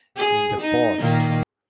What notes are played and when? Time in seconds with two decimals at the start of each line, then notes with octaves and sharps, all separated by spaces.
0.17 G#4
0.60 D#4
1.00 A#2 D#3 A#3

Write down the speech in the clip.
in the past.